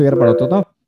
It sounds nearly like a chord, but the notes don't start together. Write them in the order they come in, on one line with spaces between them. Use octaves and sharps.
F4 B4 D5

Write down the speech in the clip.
वगैरह पड़ा होता था।